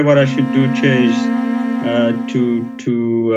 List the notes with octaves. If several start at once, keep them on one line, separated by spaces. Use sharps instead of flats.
A#3 C4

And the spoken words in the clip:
what I should do, Chair, is uh, to to